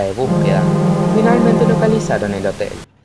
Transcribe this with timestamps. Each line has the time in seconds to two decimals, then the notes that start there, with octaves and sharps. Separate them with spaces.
0.23 D#3 F3 G3 G#3